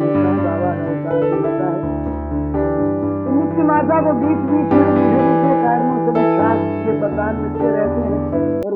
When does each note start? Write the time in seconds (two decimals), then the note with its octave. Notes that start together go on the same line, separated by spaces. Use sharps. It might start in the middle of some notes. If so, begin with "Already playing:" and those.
Already playing: D3 D4 G4
0.14 G2
0.38 G2
0.63 D3
0.86 D3
1.10 D3 B4
1.22 A4
1.32 D3 G4
1.43 E4 A4
1.58 D3
1.83 D2
2.06 D2
2.31 D3
2.54 E3 D4 G4
2.78 G2
3.02 G2
3.27 E3
3.51 E3
3.75 G2
3.98 E3
4.22 G2
4.48 E3
4.71 G2 D4 G4
4.96 E3
5.19 E3
5.43 E3
5.67 E3
5.91 E3
6.15 E3 E4 A4
6.39 G2
6.64 E3
6.88 D3
7.11 E2
7.36 D3
7.55 A4
7.59 D3 D4 G4
7.85 E2
8.08 D3
8.32 G2 B3 E4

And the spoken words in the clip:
होता है, बाबा का अवतार भी होता है। नित्य माता को बीच बीच में दूसरे दूसरे कारणों से भी साथ ये वरदान मिलते रहते हैं, और